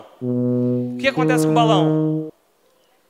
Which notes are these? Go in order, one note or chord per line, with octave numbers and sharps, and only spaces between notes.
B2
D#3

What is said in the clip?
O que acontece com o balão?